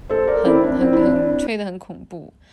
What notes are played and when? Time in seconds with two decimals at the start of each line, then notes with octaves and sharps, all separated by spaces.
0.10 A4 C5
0.27 A#4 D5
0.45 C4 E4
0.63 D4
0.81 C4
0.93 E4
0.98 D4